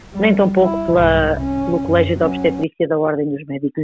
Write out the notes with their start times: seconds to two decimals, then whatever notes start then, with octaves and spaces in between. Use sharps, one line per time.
0.14 G3
0.62 E4
0.95 C2 G#2
1.39 C#4
1.82 F#2
2.18 F#3 C#4